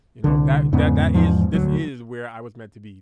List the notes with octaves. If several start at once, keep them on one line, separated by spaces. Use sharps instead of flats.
C2 D3
E2 G#2 C#3 B3
E2 G#2 F3
D2 F#3